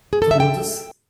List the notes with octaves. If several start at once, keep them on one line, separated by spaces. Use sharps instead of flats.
G#4
A4
E5
G5